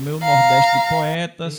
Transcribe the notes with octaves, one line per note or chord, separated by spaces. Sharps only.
F5 A#5